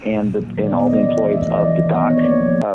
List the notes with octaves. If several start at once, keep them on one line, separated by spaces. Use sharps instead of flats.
A#2
A#2
F#3
D#3
D5
B3
E3 D#5
C#3 D5
D#5
E3
A3 E5
D#5
E3 D5
E3 D#5
D#3
B3 D#5
B3 C#5
D5
A#3 C#5
F3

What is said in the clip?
and, the, and all the employees of the DACH uh,